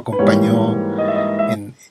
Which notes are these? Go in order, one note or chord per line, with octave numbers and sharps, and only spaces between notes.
B4
G#2 E3 G3 A#3 C#5
D#5
E5
D#5
E5